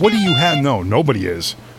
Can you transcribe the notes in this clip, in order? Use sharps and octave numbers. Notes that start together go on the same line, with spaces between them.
G#4
G5
F5